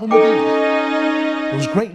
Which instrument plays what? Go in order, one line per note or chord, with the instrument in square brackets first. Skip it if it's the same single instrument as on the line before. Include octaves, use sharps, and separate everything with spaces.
[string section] C#4 D#4 D#5 [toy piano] A4 G5 D6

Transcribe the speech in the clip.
or Medina, there was great